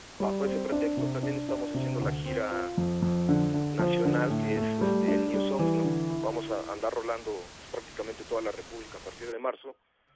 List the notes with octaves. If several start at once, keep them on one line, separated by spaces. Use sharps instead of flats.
G3
C4
D4
C3
D4
D4
C3
D2
C4
F4
F2
F2
D3
D3
F3
D3
A2
A3
G3
D4
G3
E3
D3
E4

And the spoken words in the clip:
bajo ese pretexto también estamos haciendo la gira nacional que es este el New Songs, ¿no? Vamos a andar rolando pues, prácticamente toda la República a partir de marzo,